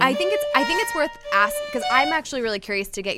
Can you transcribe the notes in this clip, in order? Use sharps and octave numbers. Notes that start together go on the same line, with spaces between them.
D5
A#4
D5
D5
F#5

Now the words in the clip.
I think it's I think it's worth ask because I'm actually really curious to get